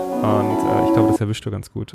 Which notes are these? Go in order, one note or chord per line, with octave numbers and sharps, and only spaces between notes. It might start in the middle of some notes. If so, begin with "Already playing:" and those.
Already playing: F#3 C#4
B3 D#4
F#3 A5
C#4 E4 B5
F#3
C#4 E4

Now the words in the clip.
Und äh, ich glaube, das erwischst du ganz gut.